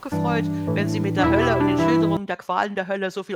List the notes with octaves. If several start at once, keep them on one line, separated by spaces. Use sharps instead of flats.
G2 E3 D4
A2 E3
D4
E2 B2 E4
G4
E4
E4
D4
G2 E3 E4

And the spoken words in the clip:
gefreut, wenn sie mit der Hölle und den Schilderungen der Qualen der Hölle so viel